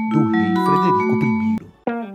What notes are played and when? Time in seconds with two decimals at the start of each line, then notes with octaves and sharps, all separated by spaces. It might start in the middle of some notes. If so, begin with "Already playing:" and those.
Already playing: A3
0.11 E4
0.34 F#3
0.55 F#4 B5
0.66 D6
0.76 F#4 B5
1.00 A3
1.22 A3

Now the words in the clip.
do rei Frederico I.